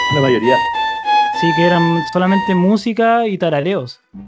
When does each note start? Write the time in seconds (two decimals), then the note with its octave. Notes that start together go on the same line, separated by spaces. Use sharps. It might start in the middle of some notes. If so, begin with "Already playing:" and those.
Already playing: B5
0.44 A#5
0.75 A5
1.05 G#5
1.35 A5
2.28 A#5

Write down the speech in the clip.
La mayoría. Sí, que eran solamente música y tarareos.